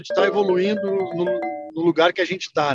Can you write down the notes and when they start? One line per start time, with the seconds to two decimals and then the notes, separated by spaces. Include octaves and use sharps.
0.10 D5
0.18 C#4 G#4 B4 E5
0.34 E5
0.49 C#5
0.65 D5
0.76 D5
0.88 E5
1.00 F#5
1.11 E5
1.27 D5
1.42 F#5